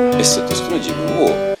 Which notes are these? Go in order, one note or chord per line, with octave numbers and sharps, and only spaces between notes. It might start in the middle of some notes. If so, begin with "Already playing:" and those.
Already playing: B3
D3
D3
F#3
C#4
D3
G4
G3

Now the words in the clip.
エッセとしての自分を